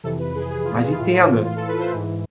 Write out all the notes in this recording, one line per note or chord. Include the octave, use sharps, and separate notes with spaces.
F2 C3 E3 A4
B4
G#4
G#4
F4
F4
A2 E3
F4
A4
B4
C5
G#2 E3